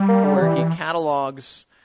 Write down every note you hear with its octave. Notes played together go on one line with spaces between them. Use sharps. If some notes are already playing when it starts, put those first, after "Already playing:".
Already playing: G3
A#3
D3
F#3
E3 G3
E3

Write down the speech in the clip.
where he catalogs